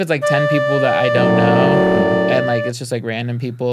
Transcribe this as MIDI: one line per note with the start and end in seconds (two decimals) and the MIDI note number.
0.22 2.68 74
1.15 2.52 42
1.15 2.52 45
1.15 2.52 54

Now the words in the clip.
it's like ten people that I don't know, mm. and like it's just like random people.